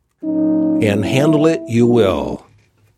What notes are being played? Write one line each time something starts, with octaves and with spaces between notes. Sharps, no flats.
A#2 F#3 A#3 C#4 D#4
E4
C#3 F#3 A3 D4 D#4 F4